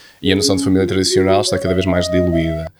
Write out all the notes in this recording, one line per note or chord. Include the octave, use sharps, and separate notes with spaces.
G#4
C#4
F4
F#4
F#4
C#5
E5
D#5
E5